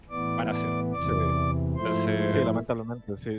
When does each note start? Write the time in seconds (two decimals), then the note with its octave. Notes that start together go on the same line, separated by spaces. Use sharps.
0.10 A2 E3 B3 D5 D6
0.51 D5 D6
0.93 E2 C3 E3 D5 D6
1.75 G#2 F3 A3 E4 C5 C6
2.16 C5 C6